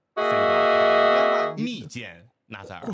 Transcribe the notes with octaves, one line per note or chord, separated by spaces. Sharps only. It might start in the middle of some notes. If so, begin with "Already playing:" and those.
A#3 F#4 G#4 D#5 E5